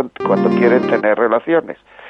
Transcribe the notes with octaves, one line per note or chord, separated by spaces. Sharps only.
C#3 G3 A#3 G4
F4
F4
D#4
G4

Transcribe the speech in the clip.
cuando quieren tener relaciones.